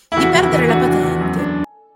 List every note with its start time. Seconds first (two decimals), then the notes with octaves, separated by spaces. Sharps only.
0.12 E4
0.17 E2 F#4
0.34 E2
0.43 E4
0.52 E3
0.69 D4 F#4
0.86 E2
1.03 E2
1.21 F#2
1.38 D4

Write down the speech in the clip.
di perdere la patente.